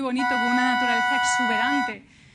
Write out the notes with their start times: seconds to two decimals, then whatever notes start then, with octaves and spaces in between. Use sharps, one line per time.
0.19 F#5 B5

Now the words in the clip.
bonito con una naturaleza exuberante.